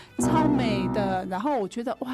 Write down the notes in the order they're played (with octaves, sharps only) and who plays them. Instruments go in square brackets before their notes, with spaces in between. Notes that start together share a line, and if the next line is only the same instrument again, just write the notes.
[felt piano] C2 B2